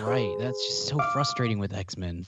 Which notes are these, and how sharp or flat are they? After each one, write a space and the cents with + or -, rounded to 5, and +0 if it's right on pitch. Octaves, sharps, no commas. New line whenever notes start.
G#4 +0 C5 -40
F5 -5 D6 +0